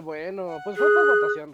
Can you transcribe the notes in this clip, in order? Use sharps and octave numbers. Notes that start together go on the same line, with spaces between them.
F#5
G#4 F#6